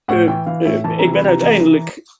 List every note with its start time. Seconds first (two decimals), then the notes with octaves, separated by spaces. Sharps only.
0.08 A2 F#5
0.27 E3 G5
0.46 E3 F5
0.65 A2 E5
0.84 E3 A5
0.99 A#5
1.04 C3
1.14 B5
1.23 C3 A#5
1.42 E3 A#5
1.61 E3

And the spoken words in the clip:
Uh, uh, ik ben uiteindelijk